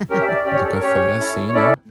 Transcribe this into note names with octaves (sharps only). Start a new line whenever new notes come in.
C#4 G4 A#4
E5
D5
C#4 G4 D5
C#5
A4
A#4
C#4 G4 C#5
C#4 E4 A4
C#5
C#4 E4 A4 D5